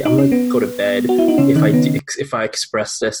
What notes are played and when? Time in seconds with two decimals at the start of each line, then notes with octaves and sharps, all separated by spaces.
0.05 D#4
0.18 C#4
0.32 B3
1.09 F#4
1.18 E4
1.28 D#4
1.38 C#3 C#4
1.56 D#3 D#4
1.73 B3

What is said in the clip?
I'm gonna go to bed if I do, if I express this.